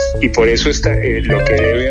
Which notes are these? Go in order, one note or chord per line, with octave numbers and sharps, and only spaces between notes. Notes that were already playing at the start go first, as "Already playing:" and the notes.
Already playing: C#5
A2
A1
A1
A2
A1
C#3 D5
C5
C#5
F2
D#5
D5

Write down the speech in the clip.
y por eso está lo que debe